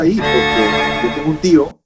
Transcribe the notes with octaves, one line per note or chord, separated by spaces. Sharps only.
D2 D3 F5 A5 C#6 D#6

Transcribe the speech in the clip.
ahí, porque yo tengo un tío